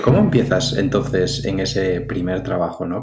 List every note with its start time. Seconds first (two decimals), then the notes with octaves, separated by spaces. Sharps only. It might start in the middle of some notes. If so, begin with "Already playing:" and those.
0.08 A1 C#3 A#3 B3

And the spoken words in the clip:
¿cómo empiezas entonces en ese primer trabajo, ¿no?